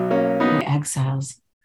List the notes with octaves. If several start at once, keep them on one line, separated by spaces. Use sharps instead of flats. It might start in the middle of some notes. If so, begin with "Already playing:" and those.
Already playing: B1 B2 F#3
A#3 C#4
B3 D#4